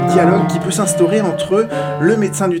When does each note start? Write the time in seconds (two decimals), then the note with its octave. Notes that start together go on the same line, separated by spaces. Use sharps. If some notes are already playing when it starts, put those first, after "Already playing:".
Already playing: F3 G3 F5
0.09 D3
0.23 D#3
0.37 D#3 E5
0.60 D#5
0.82 D5
1.71 D3 C#5